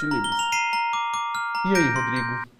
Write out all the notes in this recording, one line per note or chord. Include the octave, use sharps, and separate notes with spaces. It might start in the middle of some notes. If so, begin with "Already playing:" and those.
Already playing: F6 A#6
A#5
G7
A#5
F7
A#5 C7 D#7
A#5
D6
D6
F6
A#5
G6 A#6 D7
C6
G6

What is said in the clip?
de libras. E aí, Rodrigo,